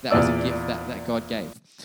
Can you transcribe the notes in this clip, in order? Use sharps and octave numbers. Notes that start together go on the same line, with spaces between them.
E2 A#2 D5 E6